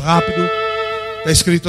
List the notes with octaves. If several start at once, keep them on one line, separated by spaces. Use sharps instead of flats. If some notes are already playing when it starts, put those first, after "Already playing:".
A4 E5